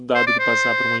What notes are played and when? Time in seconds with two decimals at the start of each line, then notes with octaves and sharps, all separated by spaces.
0.15 C5
0.27 D5
0.39 C5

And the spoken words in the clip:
dado que passar por uma